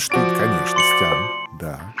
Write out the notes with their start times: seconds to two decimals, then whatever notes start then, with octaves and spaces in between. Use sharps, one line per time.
0.12 F3 F#4 D5 D7
0.76 C6 C#7 F#7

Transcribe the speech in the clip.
штуки, конечно, Стян. Да.